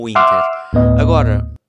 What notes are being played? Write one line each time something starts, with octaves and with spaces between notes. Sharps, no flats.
E5 F#5 C6 D6 E6 F6
D2 A2 B3 D#5